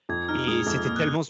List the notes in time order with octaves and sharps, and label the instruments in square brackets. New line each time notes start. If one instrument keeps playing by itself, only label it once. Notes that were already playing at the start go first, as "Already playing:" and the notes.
[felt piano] F2 [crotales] G#6
[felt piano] D#4 [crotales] F6
[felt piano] G#3 [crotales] D#6
[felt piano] F2 [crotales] F6
[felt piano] A#2 [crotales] F6
[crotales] F#6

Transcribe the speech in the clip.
Et c'était tellement.